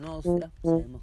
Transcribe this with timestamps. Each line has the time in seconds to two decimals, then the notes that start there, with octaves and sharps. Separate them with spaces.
0.25 F3
0.64 E3